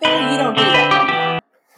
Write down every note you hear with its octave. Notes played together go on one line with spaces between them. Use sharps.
D3 A3 C4 B4
D3 A3 C4
B4
G4
E3 B3 G4